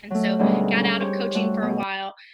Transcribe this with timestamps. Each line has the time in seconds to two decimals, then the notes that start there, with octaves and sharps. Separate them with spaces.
0.10 F#3 A3
0.39 D2 G#2 B2 G3 C#4 D#5
0.80 C#4
1.00 G4 C5 C#5
1.34 G3 A3 F#4
1.62 B2 A3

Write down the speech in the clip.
And so got out of coaching for a while,